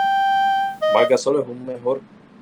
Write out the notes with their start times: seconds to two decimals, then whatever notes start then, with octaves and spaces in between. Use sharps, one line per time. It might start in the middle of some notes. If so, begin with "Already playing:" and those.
Already playing: G5
0.82 D#5
0.96 D#5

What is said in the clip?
Margasol es un mejor